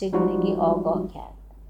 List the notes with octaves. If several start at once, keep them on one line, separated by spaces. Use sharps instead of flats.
F3 G3 G#3 D#4 F4 F#4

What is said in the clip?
چگونگی آگاه کرد